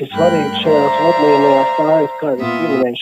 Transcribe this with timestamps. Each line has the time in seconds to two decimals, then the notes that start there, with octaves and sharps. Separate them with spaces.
0.12 G2 A3 A#4 G5 B5 F#6
0.64 C5 D5 E5 F5 A#5
2.39 A#2 B3 F4 E5 D#6